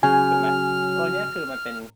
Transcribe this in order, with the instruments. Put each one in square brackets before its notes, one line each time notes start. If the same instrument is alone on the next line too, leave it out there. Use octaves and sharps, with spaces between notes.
[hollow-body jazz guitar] C#3 [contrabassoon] F#3 [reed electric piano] G#5 [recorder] F6